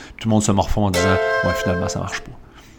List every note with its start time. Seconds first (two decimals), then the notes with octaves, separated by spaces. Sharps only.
0.94 A4 C5 E5 F5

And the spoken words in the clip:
tout le monde se morfond en disant Ouais, finalement, ça marche pas.